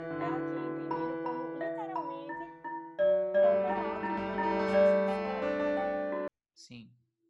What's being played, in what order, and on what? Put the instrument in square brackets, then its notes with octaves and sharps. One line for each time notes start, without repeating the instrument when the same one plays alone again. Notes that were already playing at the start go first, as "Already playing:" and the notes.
Already playing: [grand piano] E3 [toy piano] E5
[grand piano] D3
[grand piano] E3 [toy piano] F#4
[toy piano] F#4
[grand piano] E3 [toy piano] B5
[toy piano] B5
E5
B5
E4
E4
[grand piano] F#3 [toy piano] D5
[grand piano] G3 [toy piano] D5
[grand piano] A3
G3
A3
[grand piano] G3 [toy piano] E4
[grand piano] A3
G3
A3
[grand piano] G3 [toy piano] E4
[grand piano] A3
G3
A3
G3
[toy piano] E4
[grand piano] A3
G3
A3
G3
[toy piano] D5
[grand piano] A3 [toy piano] G5
[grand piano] C4
[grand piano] D4 [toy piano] C5
[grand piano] D4
[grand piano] D4 [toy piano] G5
[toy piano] F#4